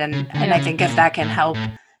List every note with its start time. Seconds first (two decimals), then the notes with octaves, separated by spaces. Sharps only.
0.12 C#3
0.34 D3
0.56 C#3
0.79 C#3
0.88 A#2
1.22 A2
1.54 A2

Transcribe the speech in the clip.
And and I think if that can help,